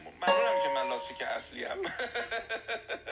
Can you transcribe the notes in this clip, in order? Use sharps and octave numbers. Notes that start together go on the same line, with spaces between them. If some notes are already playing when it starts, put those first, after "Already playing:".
C#5 A#5